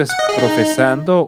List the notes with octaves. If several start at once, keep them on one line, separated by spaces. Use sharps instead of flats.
F#5
D#5
G#4
D#4